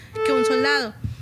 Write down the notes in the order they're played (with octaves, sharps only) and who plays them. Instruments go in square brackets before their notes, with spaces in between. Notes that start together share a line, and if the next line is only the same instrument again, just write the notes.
[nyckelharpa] A4